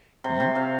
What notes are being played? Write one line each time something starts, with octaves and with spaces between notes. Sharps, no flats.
C3 C6
C3
C3 F5